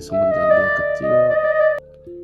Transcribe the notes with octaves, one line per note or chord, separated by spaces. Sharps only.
E5
D#5
D5
D#5
D5
D#5
D5
D#5
D5